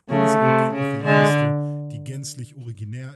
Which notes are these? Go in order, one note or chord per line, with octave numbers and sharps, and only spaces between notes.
C#3 A3
C3
C#3
D3 G#3